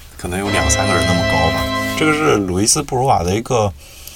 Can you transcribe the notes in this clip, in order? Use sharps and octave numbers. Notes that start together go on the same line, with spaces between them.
G#2 C4 E5 C6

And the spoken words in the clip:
可能有两三个人那么高吧。这个是鲁伊斯布鲁瓦的一个